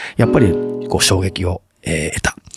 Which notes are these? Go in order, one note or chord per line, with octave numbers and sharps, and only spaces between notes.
B2 G#3 B3 D4 F#4
G#4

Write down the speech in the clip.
やっぱり、こう、衝撃を、えー得た